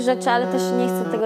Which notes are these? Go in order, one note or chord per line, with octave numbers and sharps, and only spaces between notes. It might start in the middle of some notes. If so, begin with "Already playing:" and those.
Already playing: F#3
F#3
E3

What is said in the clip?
rzeczy, ale też nie chcę tego